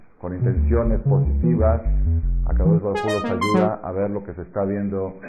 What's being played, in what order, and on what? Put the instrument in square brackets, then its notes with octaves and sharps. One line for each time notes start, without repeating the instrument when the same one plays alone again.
[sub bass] B2
D2
F1
C#3
C#2
E3
D#2
G1
E2
F1
A#1
E3
[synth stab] G#4
D#5
A#3
C6
F#3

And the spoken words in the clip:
con intenciones positivas, a cada vez los ayuda a ver lo que se está viendo,